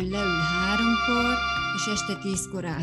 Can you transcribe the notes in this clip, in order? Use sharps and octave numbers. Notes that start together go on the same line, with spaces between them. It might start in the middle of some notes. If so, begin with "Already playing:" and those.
F5 D6